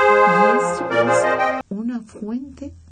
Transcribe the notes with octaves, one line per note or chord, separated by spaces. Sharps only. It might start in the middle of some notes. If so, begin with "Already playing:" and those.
Already playing: G#4 C5
G#3
F3
G#3
F3
A#2
A#2 A#4 D5
F3 G#4 C5
C4 C5 D#5
C4 D#5 G5